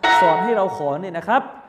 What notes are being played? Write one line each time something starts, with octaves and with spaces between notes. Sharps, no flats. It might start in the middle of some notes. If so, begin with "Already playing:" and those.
A4 E5 F#5 A#5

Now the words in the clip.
สอนให้เราขอเนี่ยนะครับ